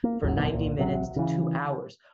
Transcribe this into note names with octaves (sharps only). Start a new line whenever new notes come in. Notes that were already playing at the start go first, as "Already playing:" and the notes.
A#3
G#1 D#2 F#3
D1 F#2 B2 D#3
C2 A#2
A1 C3 F#3
C#3 E3